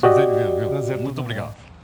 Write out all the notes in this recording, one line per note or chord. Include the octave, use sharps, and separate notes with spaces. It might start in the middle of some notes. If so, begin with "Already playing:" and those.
F#4 G4 D5 D#5